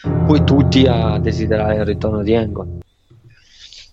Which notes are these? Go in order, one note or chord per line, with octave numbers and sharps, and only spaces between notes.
E1 A#1 F2 C3 E3 F#4